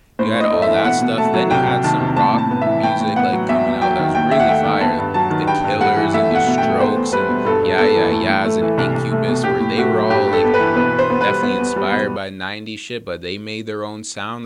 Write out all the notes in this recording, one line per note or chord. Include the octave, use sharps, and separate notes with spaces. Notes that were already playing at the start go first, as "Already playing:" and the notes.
A2 C5
A2
D#5
A3
E5
E3
B2 F#5
B2
A3 A5
F#3
C2 G5
C2
D#3 A5
C3
A2 A5
A2 A5
B3
E3 E5
A2 G5
A2
B3 F#5
F#3
E2 E5
E2
F#3 G5
D#3
D#2 G5
D#2 E5
F#5
A3 G5
D#3
B3 A5
G2
F#3 A5
D#3
G2 G5
G2
G3 F#5
E3
A3 E5
B2
F#5
B2
A3 G5
B3 C5
E2
G3 B4
B2
G2 A4
G2
B3 A4
E3
A2
A2
A3
E3
C2
C2
A3
B2
A2 G4
A2
A3 F#4
F#3
G2 G4
G2
A4
B3
B4
E3
B2 B4
B2
C5
B3
B4
G3
B3
E2
G3
B2